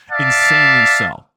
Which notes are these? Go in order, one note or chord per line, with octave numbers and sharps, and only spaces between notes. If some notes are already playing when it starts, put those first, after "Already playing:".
D5 E5 F5 A5